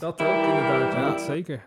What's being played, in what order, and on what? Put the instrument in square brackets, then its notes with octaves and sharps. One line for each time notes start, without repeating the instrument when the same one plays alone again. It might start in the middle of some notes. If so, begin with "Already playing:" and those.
[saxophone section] E3 G4 A#4 [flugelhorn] G3 [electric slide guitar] E4